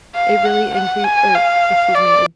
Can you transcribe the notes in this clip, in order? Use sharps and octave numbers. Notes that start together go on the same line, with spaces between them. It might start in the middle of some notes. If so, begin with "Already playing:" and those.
F5
F#5
F#5
G#5
F5
D5